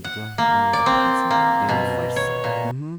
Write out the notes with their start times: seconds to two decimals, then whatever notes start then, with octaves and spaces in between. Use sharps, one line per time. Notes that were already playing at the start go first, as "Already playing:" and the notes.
0.04 F#5
0.38 A#3
0.73 D5
0.86 C4
1.31 A#3
1.69 B2
2.16 C#5
2.44 A#2